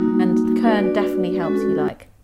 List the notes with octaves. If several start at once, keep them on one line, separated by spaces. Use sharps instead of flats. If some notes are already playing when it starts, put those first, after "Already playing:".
Already playing: G3 A#3 D#4 F#4
D4 F#4 B4 D5
G#3 C#4 F#4 A4